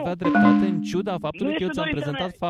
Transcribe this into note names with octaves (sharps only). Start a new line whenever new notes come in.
D4
G#3
D4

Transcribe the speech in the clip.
avea dreptate în ciuda faptului Nu că eu este ți-am dorința prezentat mea.